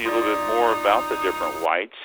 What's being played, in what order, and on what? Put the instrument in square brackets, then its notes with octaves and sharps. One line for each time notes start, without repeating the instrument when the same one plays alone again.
[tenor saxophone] D#4 [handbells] F4 D5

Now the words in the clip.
you a little bit more about the different whites